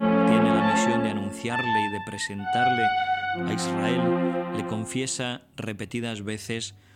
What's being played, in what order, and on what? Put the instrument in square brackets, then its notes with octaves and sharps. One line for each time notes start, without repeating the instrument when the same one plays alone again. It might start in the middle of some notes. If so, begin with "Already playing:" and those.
Already playing: [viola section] F3 A3 C#4
A5
A5
F#5
F3 C4